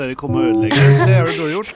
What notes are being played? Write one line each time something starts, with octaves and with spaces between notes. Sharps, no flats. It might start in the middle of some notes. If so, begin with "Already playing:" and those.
A2
C#3
B2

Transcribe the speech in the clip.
dere komme og ødelegge. Så det dårlig gjort.